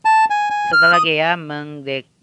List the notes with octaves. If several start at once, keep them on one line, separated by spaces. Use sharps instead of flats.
A5
G#5
G#5
F6
D#6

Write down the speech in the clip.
Setelah Gea mendek